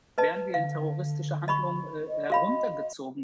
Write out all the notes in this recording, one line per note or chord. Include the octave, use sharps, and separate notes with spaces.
B4 D#5 A5
D3 F5
D#5 B5 C#6
D#5
F#4 F5 B5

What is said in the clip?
werden wir in terroristische Handlungen äh, heruntergezogen.